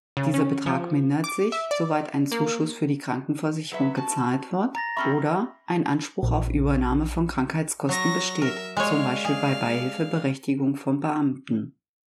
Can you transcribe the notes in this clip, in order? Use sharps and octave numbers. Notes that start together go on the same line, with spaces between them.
C#3
C#4
F3
D6
E5
D5
A#3
F#3 B4 E5
F#4 A5
A#5 A6 A#6
C4 C#4 E5 B5 C#6
A#1
F#3 C#6 A#6
A#4 E5
G#3 C#5 D5 F5
G#4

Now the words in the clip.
Dieser Betrag mindert sich, soweit ein Zuschuss für die Krankenversicherung gezahlt wird oder ein Anspruch auf Übernahme von Krankheitskosten besteht zum Beispiel bei Beihilfeberechtigung von Beamten.